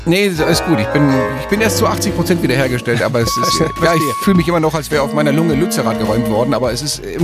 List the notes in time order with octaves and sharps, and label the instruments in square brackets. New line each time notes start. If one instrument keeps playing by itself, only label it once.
[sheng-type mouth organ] A#3 D#4 E4 G#4 G5 A5
C#5 F#5 G#5 A#5 D#6
C#4 G#5
D#4 C5 E6
G#4 C5 D#5 A5 A#5 C#6
[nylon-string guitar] G2 E3 F3 C#4
C#5 D5
[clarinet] C#6
[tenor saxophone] D#3 [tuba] A3 [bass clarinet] A#3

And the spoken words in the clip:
Nee, ist alles gut. Ich bin, ich bin erst zu 80 Prozent wiederhergestellt, aber es ist, ja, ich fühle mich immer noch, als wäre auf meiner Lunge Lützerath geräumt worden, aber es ist im